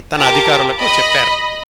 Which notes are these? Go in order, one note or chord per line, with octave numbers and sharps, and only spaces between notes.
F4 G4 A#4 A5 D6
D#5 B5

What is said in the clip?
తన అధికారులకు చెప్పారు.